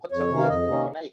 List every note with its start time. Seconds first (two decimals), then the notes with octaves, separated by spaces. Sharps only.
0.11 F2 C#5
0.30 C3 D#3 A#3 C#4
0.39 F5
0.48 F2 D#5
0.67 C3 D#3 A#3 C#4